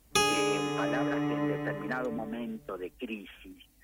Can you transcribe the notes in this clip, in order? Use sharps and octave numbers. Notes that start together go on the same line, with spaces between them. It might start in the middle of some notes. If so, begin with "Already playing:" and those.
D3 G#4